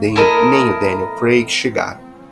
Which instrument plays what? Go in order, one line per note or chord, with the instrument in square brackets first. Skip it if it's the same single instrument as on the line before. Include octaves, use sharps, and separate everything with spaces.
[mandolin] E4 A4 A#4 D#5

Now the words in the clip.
nem o, nem o Daniel Craig chegaram.